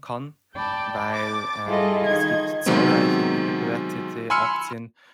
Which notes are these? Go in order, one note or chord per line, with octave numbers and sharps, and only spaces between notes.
D5 G5 A5 B5
D6 A6
G3 E4 F4 G#4 A4 D#5
D#3 D#5 G#6
C3 D#3 F#3 G#3 B3 C4
G#5 B5 C6 E6 F6 C#7